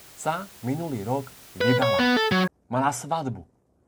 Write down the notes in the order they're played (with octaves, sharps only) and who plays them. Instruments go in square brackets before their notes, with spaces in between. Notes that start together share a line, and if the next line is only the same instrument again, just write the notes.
[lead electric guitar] B4
C#5
B3
A4
F#3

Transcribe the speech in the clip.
sa minulý rok vydala. Mala svadbu